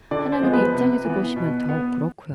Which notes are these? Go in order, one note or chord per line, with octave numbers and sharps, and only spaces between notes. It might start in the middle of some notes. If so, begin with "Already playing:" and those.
D3 D5
C5
F3 G#3 B3
B4
C3
E3 B3
B2
B3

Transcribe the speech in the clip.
하나님의 입장에서 보시면 더욱 그렇고요.